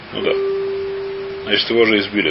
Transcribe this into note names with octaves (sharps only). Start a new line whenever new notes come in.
G4